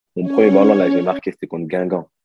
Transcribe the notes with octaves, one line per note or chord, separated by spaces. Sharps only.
C#4 C#5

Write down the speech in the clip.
mon premier ballon, là, j'ai marqué, c'était contre Guingamp.